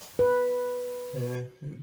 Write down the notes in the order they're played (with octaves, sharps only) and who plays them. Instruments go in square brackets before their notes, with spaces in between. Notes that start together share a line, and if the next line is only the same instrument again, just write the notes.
[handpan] B4